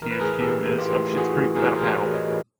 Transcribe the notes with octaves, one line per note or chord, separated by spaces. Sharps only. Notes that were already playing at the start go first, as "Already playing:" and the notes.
E3 A#4
B4
A2 G#4 A#4
E3 G4 A4
A2
E3 F4 G4
A2
E3 F#4 G#4
A2
E3 G#4 A#4
A2 A#4 C5
D5
E3 B4 C#5
A2 C#5 D#5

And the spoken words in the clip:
THQ is up shit's creek without a paddle.